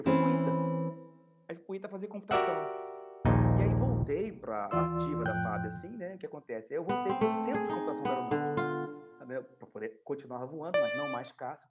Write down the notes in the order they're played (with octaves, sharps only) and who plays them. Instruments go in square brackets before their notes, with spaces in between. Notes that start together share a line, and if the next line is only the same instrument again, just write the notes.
[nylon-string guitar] E3 A3 C4 C#4 E4
[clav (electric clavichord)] F#4 G4 A#4 D5 E5 F#5
A#1 D#2 A#2 D#4
[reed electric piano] D#2 E3 F4 D5 C6 E6
F2 A2 F3 G5 F#6 G6
[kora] B3
C4
A3
G#4
D#4
B3
D3
F4
[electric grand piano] D5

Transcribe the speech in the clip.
Eu fui pro ITA. Aí fui pro ITA fazer computação. E aí voltei para ativa da FAB, assim, né? O que acontece? Aí eu voltei para o Centro de Computação da Aeronáutica, né, para poder continuar voando, mas não mais caça.